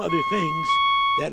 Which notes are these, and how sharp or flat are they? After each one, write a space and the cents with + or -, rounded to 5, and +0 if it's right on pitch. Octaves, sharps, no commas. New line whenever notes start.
C#6 -35
C#6 +5